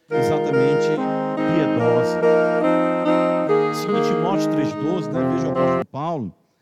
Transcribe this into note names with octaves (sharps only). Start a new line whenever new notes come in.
D#3 G#3 F4 A#4
D#3 G#3 F4 A#4
D#3 G#3 C4 D#4
D#3 G#3 C4 D#4
F3 A#3 D#4 A#4
F3 A#3 D#4 A#4
F3 C4 D#4
F3 C4 D#4
D#3 A#3 G#4
D#3 A#3 G#4
D#3 G#3 D#4
D#3 G#3 D#4
F2 C3 F3 C4
F2 C3 F3 C4